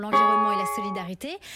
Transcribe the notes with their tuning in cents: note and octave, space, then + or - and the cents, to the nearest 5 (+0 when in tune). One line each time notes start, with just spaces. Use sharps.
G#4 +0 C#5 +25